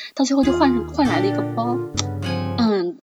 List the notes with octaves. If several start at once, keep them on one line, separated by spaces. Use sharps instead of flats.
D#2 F4 G#4
A#2 D3 D4 G4 A4
F4
G2 C#3 B3
F3 C4 F#5 G#5